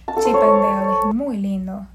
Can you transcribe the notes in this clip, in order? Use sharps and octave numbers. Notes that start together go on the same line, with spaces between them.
A5
A4
C5
C#5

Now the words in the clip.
Chip and Dale es muy lindo.